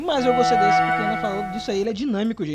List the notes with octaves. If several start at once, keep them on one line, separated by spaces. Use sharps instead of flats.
E3 F#5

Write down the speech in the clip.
Mas eu gostei desse porque a Ana falou disso aí. Ele é dinâmico, gente.